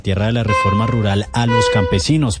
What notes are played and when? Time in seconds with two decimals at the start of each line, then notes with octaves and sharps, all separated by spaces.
0.49 C5
1.48 B4